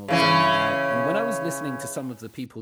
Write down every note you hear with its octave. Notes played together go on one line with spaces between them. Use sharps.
C#3 E3 C#4